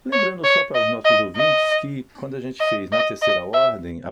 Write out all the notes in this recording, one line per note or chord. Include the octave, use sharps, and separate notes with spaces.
C#5
C#5
D#5
D#5
D#5
D#5
D#5
D#5
E5